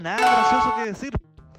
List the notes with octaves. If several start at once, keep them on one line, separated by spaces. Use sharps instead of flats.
A4 F#5 C#6